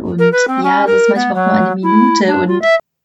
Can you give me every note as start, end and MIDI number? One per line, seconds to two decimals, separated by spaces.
0.19 0.29 70
0.32 0.45 71
0.48 0.63 60
0.64 0.85 61
0.87 1.12 70
1.15 1.34 59
1.34 1.73 54
1.83 2.19 64
2.27 2.47 62
2.48 2.61 65
2.62 2.75 76